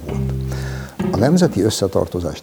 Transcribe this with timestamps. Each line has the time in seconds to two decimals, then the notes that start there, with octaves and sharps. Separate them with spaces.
0.08 C2
0.99 F3 F#3
1.18 D3
1.43 D4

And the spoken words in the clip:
volt. A Nemzeti Összetartozás